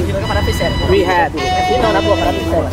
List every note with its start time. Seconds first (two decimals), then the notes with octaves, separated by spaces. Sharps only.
0.24 B5
1.36 F#4
1.82 E4